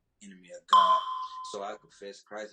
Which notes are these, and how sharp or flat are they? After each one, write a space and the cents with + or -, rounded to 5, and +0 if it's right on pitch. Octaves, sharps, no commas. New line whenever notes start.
C6 -35